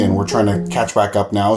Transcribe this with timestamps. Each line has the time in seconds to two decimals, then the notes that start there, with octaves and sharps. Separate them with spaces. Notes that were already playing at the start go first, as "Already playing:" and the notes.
Already playing: A#3
0.09 F3
0.31 G#4
0.55 F3